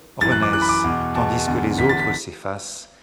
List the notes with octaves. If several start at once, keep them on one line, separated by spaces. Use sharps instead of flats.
F#2 E3 A6
F#6
D6
F#2 E3 F#6
B5
D6
E2 B2
E2 B2 A5
E2 D3
E2 D3 B6
A6
B6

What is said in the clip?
renaissent, tandis que les autres s'effacent